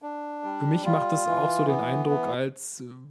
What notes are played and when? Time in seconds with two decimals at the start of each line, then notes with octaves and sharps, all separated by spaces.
0.02 D4
0.44 G3
0.86 F4
1.27 E3
1.68 B3
2.10 E3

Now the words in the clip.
für mich macht es auch so den Eindruck, als